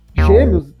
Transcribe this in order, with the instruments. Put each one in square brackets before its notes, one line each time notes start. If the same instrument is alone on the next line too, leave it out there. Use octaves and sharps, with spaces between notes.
[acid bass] D#2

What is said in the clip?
Gêmeos?